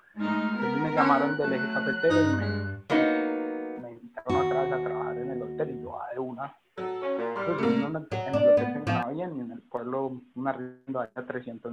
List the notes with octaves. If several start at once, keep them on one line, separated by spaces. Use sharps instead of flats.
G#3 A3 D#4 F6
B3 A#4
C#4 F#6
F#3 A3
G2 D#4
G#3
F#3 A#3 B3 D#4
D#2 F#4
F#3 A4
C#4
A#2
G3 C6 F6
A3 A#3
F#3
D4
B3
F3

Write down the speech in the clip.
Entonces me llamaron del eje cafetero y me, me invitaron otra vez a trabajar en el hotel y yo, ah, de una. Pues en el hotel se ganaba bien y en el pueblo una arriendo a 300